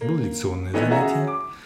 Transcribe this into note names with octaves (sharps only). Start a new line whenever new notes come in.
A#3
D#3 E3 A3 B3 D#4 E4
C#4 F#4 G#4 E5 A#5
D6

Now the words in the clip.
Было лекционные занятия,